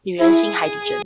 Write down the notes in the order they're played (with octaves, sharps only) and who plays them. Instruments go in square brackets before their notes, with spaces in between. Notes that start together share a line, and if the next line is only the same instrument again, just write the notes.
[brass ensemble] E4 [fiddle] G#4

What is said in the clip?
女人心海底针。